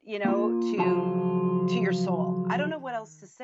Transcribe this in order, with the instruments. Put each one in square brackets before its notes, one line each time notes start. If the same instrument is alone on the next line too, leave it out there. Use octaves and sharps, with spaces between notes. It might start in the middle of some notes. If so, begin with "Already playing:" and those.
[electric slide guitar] A#3 F4
C#3 F3 F#3 F4 A5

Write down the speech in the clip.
you know, to to your soul. I don't know what else to mm-hmm.